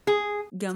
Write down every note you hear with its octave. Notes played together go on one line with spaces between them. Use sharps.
G#4